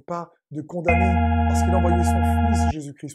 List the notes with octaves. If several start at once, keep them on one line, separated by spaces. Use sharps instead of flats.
E2 A#3 F5 G#5